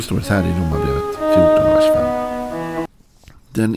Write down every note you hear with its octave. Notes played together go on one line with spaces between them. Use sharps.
C#4
G#4
D#4
D#4
B3
E3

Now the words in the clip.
står det så här i Romarbrevet 14, vers 5. Den